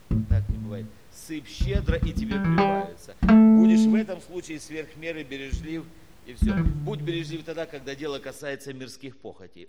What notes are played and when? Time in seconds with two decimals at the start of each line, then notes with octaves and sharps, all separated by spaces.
0.11 A2
0.30 G2
0.49 A2
1.60 C3
1.75 D3
1.89 D3
2.02 E3
2.17 A3
2.31 G3
2.44 E3
2.58 G3
3.23 G3
3.28 A3
5.52 E3
6.42 A3
6.49 G3
6.57 E3
6.66 D3